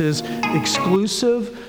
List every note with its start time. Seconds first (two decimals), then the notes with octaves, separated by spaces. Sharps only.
0.12 B2 A#3 F4
0.43 G#2 D#3 G#3 G#4
0.75 C#3 F#3 B3 C#4 D#4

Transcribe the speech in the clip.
is exclusive